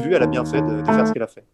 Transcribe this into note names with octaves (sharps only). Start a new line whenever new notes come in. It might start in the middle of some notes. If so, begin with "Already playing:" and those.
Already playing: A#3
D#2
D#2
A3